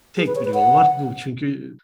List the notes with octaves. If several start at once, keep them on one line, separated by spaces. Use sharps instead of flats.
G#4
B4
C#5
B4
F#5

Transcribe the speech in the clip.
tek bir yolu var bu. Çünkü